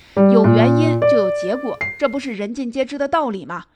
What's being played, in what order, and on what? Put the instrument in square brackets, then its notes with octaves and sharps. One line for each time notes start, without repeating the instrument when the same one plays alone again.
[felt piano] G3
A#2
D5
C7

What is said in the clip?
有原因就有结果，这不是人尽皆知的道理吗？